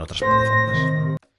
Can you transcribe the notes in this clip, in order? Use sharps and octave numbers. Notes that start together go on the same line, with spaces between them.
A2 C5 A#6
C3 D#3